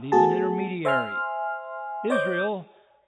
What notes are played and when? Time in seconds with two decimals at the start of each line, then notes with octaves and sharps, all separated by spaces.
0.12 A3 B3 F#4 G#4 A5
0.85 C5 E5 G#5 C6 F6
2.10 C5 C#5 D#5 D6 G6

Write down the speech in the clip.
He's an intermediary. Israel